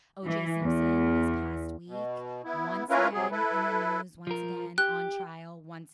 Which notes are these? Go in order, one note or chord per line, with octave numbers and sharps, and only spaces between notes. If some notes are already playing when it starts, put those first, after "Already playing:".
E3
E2
B2
B3 E4
C#4 E4 F4 A#4 B4
C3 F#3 G#4
E4 A4 B4
F3 A#4
G4 F#6